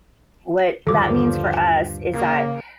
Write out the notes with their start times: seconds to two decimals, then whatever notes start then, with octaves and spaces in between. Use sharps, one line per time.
0.87 D#1 G2 D3 D#3 F3 A4 D6
2.13 C#3 A#3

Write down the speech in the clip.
what that means for us is that